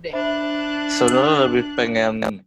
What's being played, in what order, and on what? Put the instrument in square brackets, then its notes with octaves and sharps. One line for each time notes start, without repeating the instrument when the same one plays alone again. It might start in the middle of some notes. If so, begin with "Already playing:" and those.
[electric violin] D4 F#6 [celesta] C5 E5 B5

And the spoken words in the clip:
deh. Sebenarnya lebih pengen